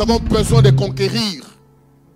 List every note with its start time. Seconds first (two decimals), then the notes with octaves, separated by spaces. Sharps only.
0.02 A#3
0.14 A#3
0.26 D#3
0.38 E3
0.50 C3